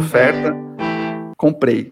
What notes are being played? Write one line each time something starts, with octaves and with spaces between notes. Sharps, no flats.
D3 B3 G4 D5
E3 A3 E4 G4